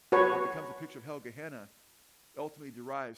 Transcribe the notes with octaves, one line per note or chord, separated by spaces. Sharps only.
F#4 B4 C#5